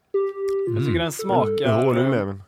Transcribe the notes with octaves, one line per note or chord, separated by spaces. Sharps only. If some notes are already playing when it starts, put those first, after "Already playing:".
G4
F4
A4
A#4
A4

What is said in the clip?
Mm. Jag tycker den smakar mm, med, men...